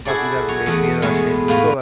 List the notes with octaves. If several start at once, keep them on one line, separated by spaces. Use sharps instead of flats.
E4 F#4 G#4 A4 D5
F#3 C#5
E2 A3 D#5 F#5
B2 G#3 A3 B3
A2 F4 F#4 B4 A#5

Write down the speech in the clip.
para tirarle piedras en toda